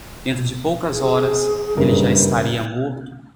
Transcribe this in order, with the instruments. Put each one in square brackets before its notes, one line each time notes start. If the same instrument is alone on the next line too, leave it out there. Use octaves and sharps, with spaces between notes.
[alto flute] G#4
[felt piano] F#1 A#4 [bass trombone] G2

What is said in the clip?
Dentro de poucas horas ele já estaria morto,